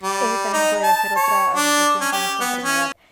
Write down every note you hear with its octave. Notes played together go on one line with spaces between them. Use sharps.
G3
D#4
A5
C#5
D4
C#4
G4
B3
C#4